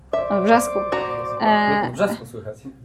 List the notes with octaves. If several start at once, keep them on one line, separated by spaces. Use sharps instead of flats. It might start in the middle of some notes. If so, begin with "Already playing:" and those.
C5 D5 E5 D6
F#4 A#5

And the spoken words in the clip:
Od brzasku. E, Brzasku słychać.